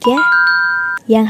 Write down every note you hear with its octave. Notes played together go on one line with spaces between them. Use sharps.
B5
F6
G6
G6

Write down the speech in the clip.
ya. Yang